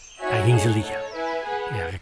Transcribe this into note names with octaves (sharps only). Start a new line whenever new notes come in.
D#4 F#4 C#5 E5 G#5
A3 D#4 G#4 C#5 F#5
D#4 A4 C#5
E4 B4 E5 G#5
G#4 B4 F#5